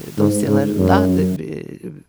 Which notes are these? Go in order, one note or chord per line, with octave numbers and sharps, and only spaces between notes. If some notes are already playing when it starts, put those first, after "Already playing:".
G#2
G#2
F#2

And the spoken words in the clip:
dosyalarında